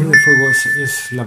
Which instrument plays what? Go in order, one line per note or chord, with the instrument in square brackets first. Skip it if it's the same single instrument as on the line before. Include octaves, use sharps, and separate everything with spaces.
[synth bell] A6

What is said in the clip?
Hombre de fuego es, es, la